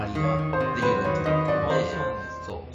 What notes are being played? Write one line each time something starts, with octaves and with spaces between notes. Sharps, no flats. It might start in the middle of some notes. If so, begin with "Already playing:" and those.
Already playing: F2
D#3
C#5
D#3
C5
C3
F#3 B4
D#3 C#5
D#3 D#5
F#3 D5
F3 C5
A2
C5